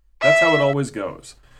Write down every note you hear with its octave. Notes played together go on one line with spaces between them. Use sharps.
E5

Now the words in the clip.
That's how it always goes